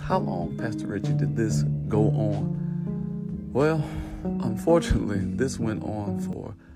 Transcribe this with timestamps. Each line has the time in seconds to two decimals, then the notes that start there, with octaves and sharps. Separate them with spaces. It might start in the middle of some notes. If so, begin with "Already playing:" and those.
Already playing: D3
0.13 G#3
0.59 D#4
1.04 D3
1.50 D2
1.95 D3
2.41 F3
2.87 G#3
3.33 D#2
3.78 D#3
4.25 F#3
4.69 A#3
5.15 F#2
5.62 D#3
6.07 F#3